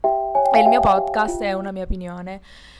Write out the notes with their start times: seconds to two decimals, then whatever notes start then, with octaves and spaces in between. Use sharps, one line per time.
0.04 G4 E5 G5
0.35 C#5 G#5
0.45 G5
0.55 F5 G#5
0.65 G4 E5 G5
0.97 G4
1.28 F4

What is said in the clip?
è il mio podcast, è una mia opinione.